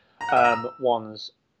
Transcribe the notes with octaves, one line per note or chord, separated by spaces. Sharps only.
A#5
F#5
E5
A#5
E6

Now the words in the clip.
um, one's